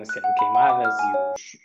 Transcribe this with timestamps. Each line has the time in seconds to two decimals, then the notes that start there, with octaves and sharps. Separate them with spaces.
0.09 F#6
0.24 F#5
0.39 B5
0.55 F#5
0.69 D6
0.85 F6
0.99 G#5
1.14 C#5